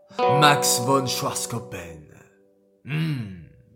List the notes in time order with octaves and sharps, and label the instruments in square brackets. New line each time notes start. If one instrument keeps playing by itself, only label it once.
[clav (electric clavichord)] F#3 B3